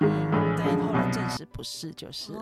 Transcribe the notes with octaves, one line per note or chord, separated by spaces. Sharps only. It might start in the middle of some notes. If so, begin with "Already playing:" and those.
G#1 G#2 D#3
A#1 A2 E3 G#3
F#2 D3 F3 G#3
C2 B2 F#3